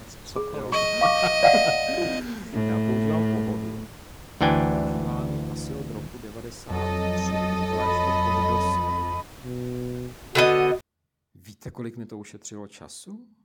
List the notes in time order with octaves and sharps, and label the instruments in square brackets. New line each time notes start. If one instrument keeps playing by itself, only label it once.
[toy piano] G#4
[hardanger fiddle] D#5 [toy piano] C#6
[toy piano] F5 C#6 D6
D5 F5 F#5
[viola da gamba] A2
[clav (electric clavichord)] D2 E3 D4 G5 G#5
[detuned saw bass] F2 [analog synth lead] F#3 [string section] A4 D#5
[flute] B5
[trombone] B2
[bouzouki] D3 B3 D#5 [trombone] F#4